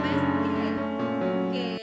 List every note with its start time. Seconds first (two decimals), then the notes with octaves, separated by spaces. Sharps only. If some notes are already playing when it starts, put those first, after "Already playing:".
Already playing: F#2 C#3 A3 D4 D#4 G#4
0.12 C#3 C#4
0.35 A3
0.56 A3
0.77 A3 C#4
0.99 A#2 C#4
1.21 F#3 C#4